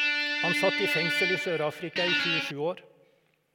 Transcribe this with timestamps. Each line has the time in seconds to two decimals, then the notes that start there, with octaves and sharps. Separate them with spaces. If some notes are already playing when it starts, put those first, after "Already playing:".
Already playing: D4
1.97 D#4
2.08 D4
2.20 C#4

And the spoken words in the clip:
Han satt i fengsel i Sør-Afrika i 27 år.